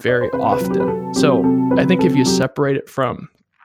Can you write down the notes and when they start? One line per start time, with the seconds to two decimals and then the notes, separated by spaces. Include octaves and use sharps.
0.08 D5
0.21 C5
0.33 C3 B4
0.52 B4
0.60 F#3 C4
0.70 G4
0.80 B4
0.88 C3 A4
1.16 F#3 C4 G4
1.44 C3 A4
1.71 F#3 C4 B4
1.98 C3 A4
2.26 F#3 G4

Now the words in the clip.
very often. So I think if you separate it from